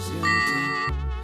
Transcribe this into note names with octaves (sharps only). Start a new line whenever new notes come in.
D6 A#6 B6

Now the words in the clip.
siente